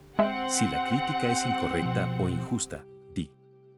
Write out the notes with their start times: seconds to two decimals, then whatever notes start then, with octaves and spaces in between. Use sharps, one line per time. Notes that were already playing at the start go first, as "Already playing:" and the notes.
0.19 G#3 C4 E5 F#5
1.82 B2 F3